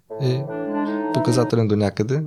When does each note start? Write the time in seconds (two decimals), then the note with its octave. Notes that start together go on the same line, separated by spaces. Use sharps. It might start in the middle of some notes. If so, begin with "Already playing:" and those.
0.09 A2
0.28 E3
0.47 A2 D4
0.67 G#3
0.74 D4
0.86 A2 D#4
1.05 E3
1.14 E4
1.24 A2 D#4